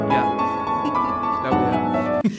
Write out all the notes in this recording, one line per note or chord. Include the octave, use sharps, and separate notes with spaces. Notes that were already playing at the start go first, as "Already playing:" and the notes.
Already playing: A2 E3 G#3 C#4 C#6
G#5 B5
A5 C#6
A5 C#6
B5 D6
A5 C#6
G#2 F#3 B3 D4 F#5 A5
E5 G#5
C#5 E5
D5